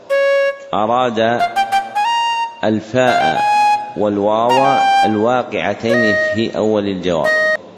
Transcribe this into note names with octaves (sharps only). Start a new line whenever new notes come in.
C#5
F5
G5
G5
G#5
A#5
F5
G5
G#5
A#5
G#5
G5
C#5
D#5
D#5